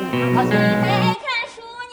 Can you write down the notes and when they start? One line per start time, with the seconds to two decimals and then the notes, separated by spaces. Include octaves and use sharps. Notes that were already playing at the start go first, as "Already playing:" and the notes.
Already playing: C4
0.13 B2
0.32 B1
0.51 G#3
0.70 B1
0.89 F#3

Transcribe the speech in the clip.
他他想。你还爱看书